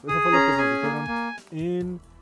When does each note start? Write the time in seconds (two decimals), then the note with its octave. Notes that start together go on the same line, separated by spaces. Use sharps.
0.08 G#4 D#6
0.33 C#4 A#5
0.58 G#4 G#5
0.82 A#3
1.07 A#3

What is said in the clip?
Eso fue lo que nos dijeron en